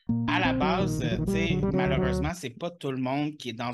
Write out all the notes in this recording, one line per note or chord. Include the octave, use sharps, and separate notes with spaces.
A#2 A#3
A#2 D4
A#1 C4
A#1 F#3
A#2 D#3
A#2 D#3
F#3
A#1 D#3
G3
A#1
D3 F#3
G3
D3
F#3
D2
F#3
D2